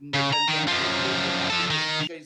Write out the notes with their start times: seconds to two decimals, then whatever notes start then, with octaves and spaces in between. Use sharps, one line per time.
0.15 C#3
0.33 A#5
0.48 D#3
0.68 F#2 F3
1.50 F3 A4
1.70 D#3